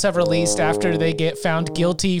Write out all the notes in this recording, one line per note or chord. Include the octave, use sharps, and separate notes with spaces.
G#2 C5
G#4
D#3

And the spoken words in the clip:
have released after they get found guilty